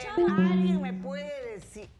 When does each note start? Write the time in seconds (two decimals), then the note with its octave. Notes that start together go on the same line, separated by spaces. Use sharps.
0.18 F4
0.28 G3
0.38 F#3